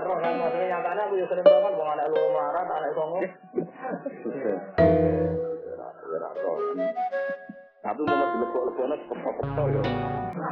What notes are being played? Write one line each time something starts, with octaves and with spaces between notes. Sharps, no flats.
B3
D5
C5
F2 E3 D#4 F4 A#4 B4 E5
C#5
G#4
E5
F#5
C#5
F4
A1 C#3
G3 B3 F#4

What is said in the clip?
roh kan, maksudnya nyatanya aku ya sering roh kan, mau anak lu melarat, anak songo. Oke, ya roh kan. Tapi mau masih lebok-lebok nanti pekso-pekso yo.